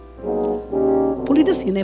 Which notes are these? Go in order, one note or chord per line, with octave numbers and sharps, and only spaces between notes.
F#3 A#3 B3 D#4 G#4
A#2 C#3 C#4 D#4 G4
F#2 B2 D3 C4